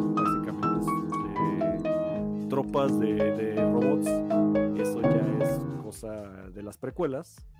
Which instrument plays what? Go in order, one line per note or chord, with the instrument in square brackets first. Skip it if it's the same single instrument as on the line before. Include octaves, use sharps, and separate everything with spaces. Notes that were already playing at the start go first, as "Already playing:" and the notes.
Already playing: [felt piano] E2 D#3 G#3
D#6
E6
E2 D#3 G#3 E6
C#6
C#6
E2 D#3 G#3 B5
E5
D#5
G#2 D#3 G#3
G#2 D#3 G#3
C#5
G#2 D#3 G#3 D#5
B4
D#5
G#2 D#3 G#3 E5
C#5
B4
D#2 C#3 E3 B3 C#5
C#5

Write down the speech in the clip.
básicamente eh, tropas de, de robots. Eso ya es cosa de las precuelas.